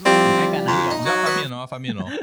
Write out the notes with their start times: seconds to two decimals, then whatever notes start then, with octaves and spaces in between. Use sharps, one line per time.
0.05 C2 F3 G3 C4
0.67 F2
0.91 D#4
1.05 F#3
1.26 B4 D#5